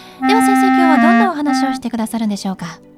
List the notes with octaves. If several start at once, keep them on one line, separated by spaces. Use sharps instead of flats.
C4
A#3
C4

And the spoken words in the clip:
では先生今日はどんなお話をしてくださるんでしょうか？